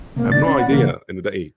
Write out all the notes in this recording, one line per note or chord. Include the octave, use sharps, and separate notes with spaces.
C3 A#3
D3 D4 A6
C#4 B5
F#5
A#2 C#3 E3 A#3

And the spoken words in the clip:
have no idea إن ده إيه.